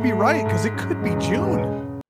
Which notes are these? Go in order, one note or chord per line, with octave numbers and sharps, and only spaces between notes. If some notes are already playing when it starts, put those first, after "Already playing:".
Already playing: G#2 A3
G#2
F#2
E2 G#3
F#2
G#2
B2
C#3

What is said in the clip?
be right because it could be June.